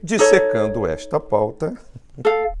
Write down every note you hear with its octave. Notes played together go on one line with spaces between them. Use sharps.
D#4 A4 C#5
A4 F5